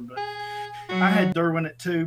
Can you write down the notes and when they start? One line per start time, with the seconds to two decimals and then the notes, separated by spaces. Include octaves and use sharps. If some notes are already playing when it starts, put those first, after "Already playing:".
0.17 G#4
0.89 F#3 F#4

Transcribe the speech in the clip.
But I had Derwin at two.